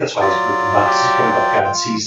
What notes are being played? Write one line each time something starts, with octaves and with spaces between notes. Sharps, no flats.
F#3 F4 D5
G4
G5
F4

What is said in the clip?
that's why he's going to come back because he's probably got guarantees